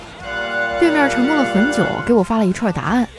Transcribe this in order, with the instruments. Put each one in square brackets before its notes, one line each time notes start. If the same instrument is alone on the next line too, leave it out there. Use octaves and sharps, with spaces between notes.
[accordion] A#2 G3 F5 F#5 F#6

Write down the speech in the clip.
对面沉默了很久，给我发了一串答案。